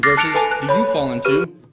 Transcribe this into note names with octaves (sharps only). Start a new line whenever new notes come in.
D6 F6 F#6 A6 A#6 C7
A5 F#6 C#7 D7 F7
A4 B4 G#5 A5
F#6
C#5 B5
G4 B4 F6 D#7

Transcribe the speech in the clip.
verses do you fall into,